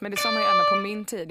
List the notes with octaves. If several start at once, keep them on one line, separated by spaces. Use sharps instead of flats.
D5